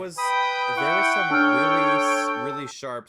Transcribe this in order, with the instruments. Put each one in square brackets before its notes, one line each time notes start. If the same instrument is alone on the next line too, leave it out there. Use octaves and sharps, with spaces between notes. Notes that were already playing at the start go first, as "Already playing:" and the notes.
[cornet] B4 [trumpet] G5 [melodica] B5 D#6
[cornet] E4 [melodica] F#5 C#6
[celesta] D4 E6 F6 [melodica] A4 [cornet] C#5